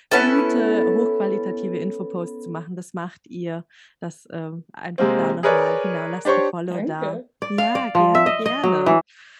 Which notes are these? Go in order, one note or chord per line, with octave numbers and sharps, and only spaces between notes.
B3 C#4 E4 A4
C3 G#3 A#3 C4
G#4 A#4 B4 C#5 D5
D4 G4 C5 C#5 C#6
D5
F5
D5
F3
E5
D#5
D#5
F#3
E3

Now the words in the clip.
gute, hochqualitative Infoposts zu machen. Das macht ihr. Das ähm, einfach da nochmal, genau, lasst ein Follow Danke. da. Ja, gerne, gerne.